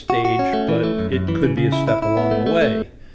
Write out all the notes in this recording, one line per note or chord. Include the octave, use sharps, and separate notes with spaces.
F#4
F#4
C#4
A3
E3
A3
F#2
F#2
E3
C#3
C#3
E4
E4
E4
B3
A3
A3
A3